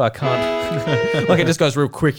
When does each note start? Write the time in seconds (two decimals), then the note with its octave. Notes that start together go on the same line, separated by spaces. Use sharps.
0.22 B3 E4 G#4
0.86 A#4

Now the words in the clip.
I can't. like, it just goes real quick.